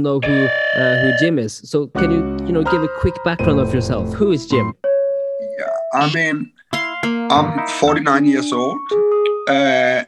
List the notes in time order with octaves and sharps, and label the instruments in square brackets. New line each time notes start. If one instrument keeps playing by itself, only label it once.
[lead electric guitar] C#5 D5
[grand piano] C#2 C#4 F#4 D6 F#6 C#7
C5 A#5 B5 D#6 F6
F1 A2 C5 D#7
E4
A2 C6 C7
[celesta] C#5
E5
E7
[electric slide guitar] E4 [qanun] F5 C6
[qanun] A#3 [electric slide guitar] F5
[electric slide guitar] G2 B2 D3
D#4 E4
E2 A4
[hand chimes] D4
C#6
G#4
D#6
F5